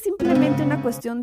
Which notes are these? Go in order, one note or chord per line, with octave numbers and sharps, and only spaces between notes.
C#4
B3
C4
C#3